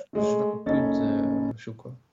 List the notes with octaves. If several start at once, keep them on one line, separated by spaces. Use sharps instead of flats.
G#3 A3
F#1 C#4 D#4 A4 A6